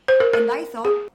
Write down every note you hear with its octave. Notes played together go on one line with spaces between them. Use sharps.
C5
A#4
A#4
G#4